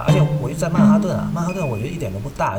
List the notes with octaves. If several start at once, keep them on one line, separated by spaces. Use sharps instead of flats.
D3 D#3 C5
D#3 G#3
D#7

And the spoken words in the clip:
而且我一直在曼哈顿啊，曼哈顿我觉得一点都不大。